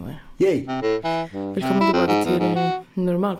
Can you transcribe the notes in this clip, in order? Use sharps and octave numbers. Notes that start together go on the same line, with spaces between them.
C3
A2
E3
G2
C3
E4
F2
G#2
E2
G#2
F#4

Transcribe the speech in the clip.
vår. Yay! Velkommen tilbake til normal